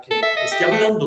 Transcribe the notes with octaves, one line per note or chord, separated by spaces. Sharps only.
A4
E5
D#5
G4
A3